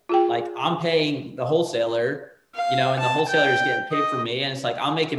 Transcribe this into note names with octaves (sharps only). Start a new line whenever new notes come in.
F4 G#4 G5
F5
A5
G5
D#5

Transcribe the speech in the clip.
like I'm paying the wholesaler, you know, and the wholesaler is getting paid for me, and it's like I'm making